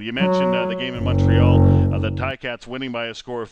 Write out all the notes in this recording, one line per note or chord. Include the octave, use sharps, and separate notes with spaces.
F#3
F#1